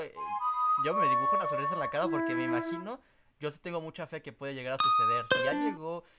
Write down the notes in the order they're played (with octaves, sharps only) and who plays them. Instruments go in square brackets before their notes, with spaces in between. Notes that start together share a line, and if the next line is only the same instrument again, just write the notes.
[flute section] G#5 C6
B5 D#6
D5 C#6
E4
[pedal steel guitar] D#6
C5
D4